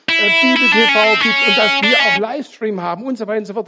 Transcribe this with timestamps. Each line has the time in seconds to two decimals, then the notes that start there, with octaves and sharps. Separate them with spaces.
0.09 E4
0.56 E4
0.72 D4
0.89 C#4
1.04 C4
1.21 C#4
1.84 D4
2.00 C#4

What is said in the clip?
äh, Bibel-TV gibt und dass wir auch Livestream haben und so weiter und so fort.